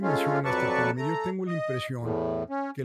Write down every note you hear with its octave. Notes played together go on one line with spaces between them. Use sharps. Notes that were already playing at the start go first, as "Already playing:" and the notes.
G#3 A3 C#4 F4
F2 F#3 B4 D5 A5 C#6
A3 A#5
D#5
E2 A2
C#4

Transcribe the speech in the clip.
mencionas, Tatiana, yo tengo la impresión que